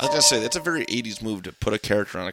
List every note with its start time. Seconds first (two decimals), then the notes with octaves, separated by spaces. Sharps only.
0.04 D5 A#5